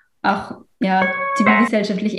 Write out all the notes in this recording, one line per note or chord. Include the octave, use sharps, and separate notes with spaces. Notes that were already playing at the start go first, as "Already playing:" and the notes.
C#5
C5 E5 F#5 G#5 A#5